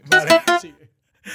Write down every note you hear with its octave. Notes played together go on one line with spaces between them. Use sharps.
F#4
E4
F4